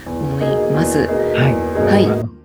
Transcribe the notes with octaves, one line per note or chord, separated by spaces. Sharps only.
E2
B2 A#3 D#4 G#4
E2
B2 A#3 D#4 G#4
E2
B2 A#3 D#4 G#4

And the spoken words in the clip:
思います。はい。はい。